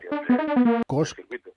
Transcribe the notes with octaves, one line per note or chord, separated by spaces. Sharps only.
D4
B3
D#4
D4
B3
A#3